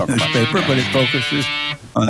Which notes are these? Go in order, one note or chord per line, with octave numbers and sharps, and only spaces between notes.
D#3
D2 G2
D3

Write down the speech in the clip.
newspaper, but it focuses on.